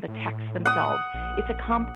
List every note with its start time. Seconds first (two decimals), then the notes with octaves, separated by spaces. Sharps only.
0.08 A2
0.65 F#5 D#6
1.14 A#1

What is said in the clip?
the texts themselves. It's a comp-